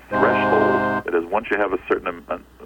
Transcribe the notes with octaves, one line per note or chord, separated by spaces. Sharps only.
G#2 C3 G#3 C5